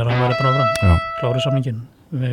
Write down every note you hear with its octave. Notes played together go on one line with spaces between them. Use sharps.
B2
E5